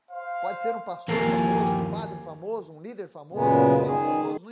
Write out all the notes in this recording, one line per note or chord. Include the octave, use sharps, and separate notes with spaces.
C5 F5
D#2 F3 A#3 G4 A4 G#5
F#2 A#2 C#3 G#3 B3
D#3 G#4